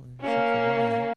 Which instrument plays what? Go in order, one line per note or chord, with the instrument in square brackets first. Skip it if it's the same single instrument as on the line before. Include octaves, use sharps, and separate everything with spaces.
[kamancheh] A#3 C#4